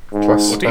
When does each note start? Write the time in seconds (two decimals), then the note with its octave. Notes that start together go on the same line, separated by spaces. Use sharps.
0.13 G#2